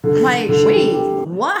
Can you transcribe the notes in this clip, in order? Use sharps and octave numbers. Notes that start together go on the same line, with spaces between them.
D3
D3
D3
G3
G4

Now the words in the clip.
Like, She wait, what?